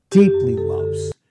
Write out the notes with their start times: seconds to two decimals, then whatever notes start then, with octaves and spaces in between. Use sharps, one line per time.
0.12 F#2 G4
0.35 F#2
0.58 F#2 A4
0.80 D3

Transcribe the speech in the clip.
deeply loves